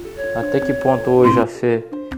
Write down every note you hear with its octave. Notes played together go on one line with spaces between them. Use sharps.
C#5
A2 C3 C4 E4 C6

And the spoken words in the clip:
Até que ponto hoje a fé